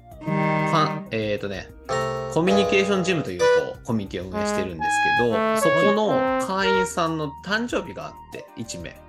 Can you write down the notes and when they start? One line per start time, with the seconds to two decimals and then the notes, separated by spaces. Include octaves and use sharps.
0.25 D#3 G3
1.89 C3 A3 A#5
2.47 G2 G#3
3.40 B4 D5 D6
4.34 G#3
4.81 G#5
5.32 A3
5.62 C#5
6.09 C4
6.64 A#4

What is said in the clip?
う。か、えっ、とね、コミュニケーションジムというこうコミュニティを運営してるんですけど、そこの会員さんの誕生日があって、1名。